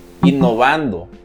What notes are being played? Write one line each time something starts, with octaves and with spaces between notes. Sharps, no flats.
F3
F3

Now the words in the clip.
innovando,